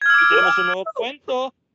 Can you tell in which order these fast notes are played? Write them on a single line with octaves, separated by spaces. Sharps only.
G#6 F6 E6 D6 D7